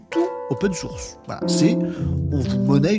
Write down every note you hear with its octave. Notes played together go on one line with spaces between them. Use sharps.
B4 C#5 A5 B5
F3 F#3 C#4 D#4 E4
F2 C#3 E3
G3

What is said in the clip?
tout open source. Voilà, c'est on vous monnaie